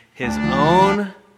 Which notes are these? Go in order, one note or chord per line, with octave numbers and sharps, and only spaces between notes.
D2 D4
F3
F3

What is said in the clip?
his own